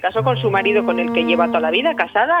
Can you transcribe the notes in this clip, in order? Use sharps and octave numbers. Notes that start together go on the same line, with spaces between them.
C3
A#3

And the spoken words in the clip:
casó con su marido con el que lleva toda la vida, casada,